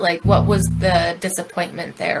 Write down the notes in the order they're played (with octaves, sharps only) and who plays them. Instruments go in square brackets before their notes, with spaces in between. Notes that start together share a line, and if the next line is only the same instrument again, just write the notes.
[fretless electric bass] D2 A2 E3 A#3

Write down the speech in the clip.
Like, what was the disappointment there?